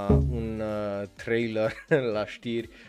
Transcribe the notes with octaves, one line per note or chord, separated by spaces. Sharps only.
G#1 D2 C#3